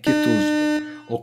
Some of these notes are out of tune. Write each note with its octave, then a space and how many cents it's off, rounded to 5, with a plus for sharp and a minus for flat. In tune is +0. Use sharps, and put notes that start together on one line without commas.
D4 +45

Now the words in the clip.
kitus du. O